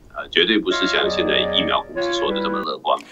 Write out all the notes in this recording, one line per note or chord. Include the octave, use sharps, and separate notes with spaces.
F4 C#5 D#5 E5 C6 F6
E2 F#3 G#4 D5 D#5
F4 C#5
G3 E4 B4